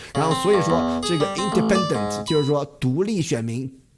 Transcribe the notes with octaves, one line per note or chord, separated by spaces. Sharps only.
C#3
C4
G2
E2
G#4
G3
C4
A1
D5
G#2
B5